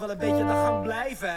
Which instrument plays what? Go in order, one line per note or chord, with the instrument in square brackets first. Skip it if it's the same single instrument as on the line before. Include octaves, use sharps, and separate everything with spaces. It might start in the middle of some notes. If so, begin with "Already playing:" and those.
[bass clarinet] G2 [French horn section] D4